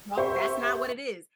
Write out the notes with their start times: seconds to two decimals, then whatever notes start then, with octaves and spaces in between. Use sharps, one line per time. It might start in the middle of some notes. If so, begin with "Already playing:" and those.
0.17 G4 C5 E5 C#6